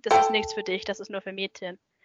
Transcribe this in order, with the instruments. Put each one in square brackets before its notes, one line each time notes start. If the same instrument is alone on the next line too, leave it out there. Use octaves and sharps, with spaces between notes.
[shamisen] A4 G5 A5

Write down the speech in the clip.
das ist nichts für dich, das ist nur für Mädchen.